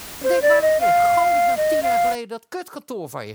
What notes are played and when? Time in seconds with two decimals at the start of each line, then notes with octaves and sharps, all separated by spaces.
0.24 C5
0.42 D5
0.62 D#5
0.81 F5
1.57 D#5
1.83 F5